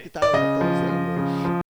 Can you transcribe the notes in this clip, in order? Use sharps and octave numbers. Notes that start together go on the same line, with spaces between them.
D5
C#3 D#5
F3
F3
C#3
F3